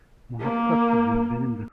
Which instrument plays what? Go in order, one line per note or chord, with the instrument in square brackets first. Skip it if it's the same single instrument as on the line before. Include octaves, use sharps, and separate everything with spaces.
[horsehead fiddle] A#3